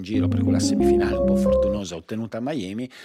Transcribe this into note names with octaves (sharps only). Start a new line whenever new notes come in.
G2 C4
G#3 A#3
C4
G#3
C#4
C2 F4
C2
C#5
G3
C2 C5